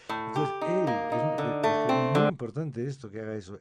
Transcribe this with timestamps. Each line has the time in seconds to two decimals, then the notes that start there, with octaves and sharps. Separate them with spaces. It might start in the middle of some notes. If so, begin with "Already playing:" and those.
0.09 A2
0.36 G4
0.61 D#4
0.87 A#3
1.12 D#4
1.38 D3
1.64 A3
1.89 C4
2.15 D3